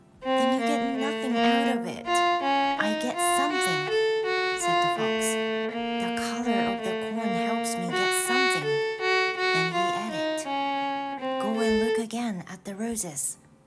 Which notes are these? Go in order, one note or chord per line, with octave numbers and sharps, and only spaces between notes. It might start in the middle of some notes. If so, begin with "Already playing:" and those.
C4
A#3
A3
A#3
F4
C#4
D#4
F4
F#4
A4
F#4
F4
A3
A#3
A#3
A3
A#3
F#4
F#4
A4
F#4
F#4
F4
D#4
C#4
C4
A4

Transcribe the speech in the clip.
Then you get nothing out of it. I get something, said the fox. The color of the corn helps me get something. Then he added, Go and look again at the roses